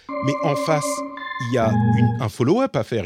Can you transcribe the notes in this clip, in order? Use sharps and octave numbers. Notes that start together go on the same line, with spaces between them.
C#4 D5 C6
C6 A6
F#2 A#2 G#3 A#3 G#5